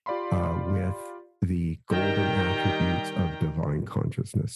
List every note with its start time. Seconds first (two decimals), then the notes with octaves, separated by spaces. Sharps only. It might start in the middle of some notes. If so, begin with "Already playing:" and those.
0.06 F4 G4 D5 F5 B5 C6
1.90 D#3 G3 G5 A#5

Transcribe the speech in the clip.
uh, with the golden attributes of divine consciousness.